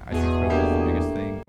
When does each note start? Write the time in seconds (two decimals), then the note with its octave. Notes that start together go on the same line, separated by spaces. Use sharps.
0.11 E2 B2 G#4
0.50 A3 A#3 D4 G4